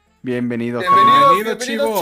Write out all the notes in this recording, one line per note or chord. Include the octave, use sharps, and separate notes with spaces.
C#6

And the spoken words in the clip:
Bienvenido, bienvenido, bienvenido Chivo.